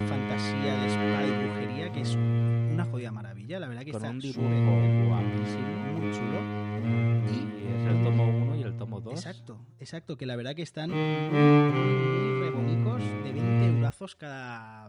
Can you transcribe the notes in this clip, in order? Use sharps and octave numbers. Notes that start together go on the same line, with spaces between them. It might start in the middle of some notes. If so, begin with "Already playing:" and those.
Already playing: G#2
A#2
A#2
G#2
G#2
A#2
G#2
A#2
D#3
D3
C3
A#2
G#2
A#2